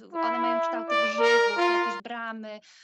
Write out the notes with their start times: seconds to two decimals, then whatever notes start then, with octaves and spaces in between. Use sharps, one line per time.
0.13 E4
0.89 D5
1.20 A#4
1.57 F4